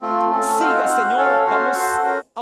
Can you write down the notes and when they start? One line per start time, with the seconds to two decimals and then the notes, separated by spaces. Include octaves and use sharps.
0.02 A3 C4 F4
0.30 A3 C#4 A4
0.58 C4 D#4 F#4 C5 F5
0.88 F#4 C5 F#5
1.17 C#4 A4 C#5 F5
1.45 C#4 F#4 C5
1.74 F#4 A4 C5
2.03 C#4 F#4 A#4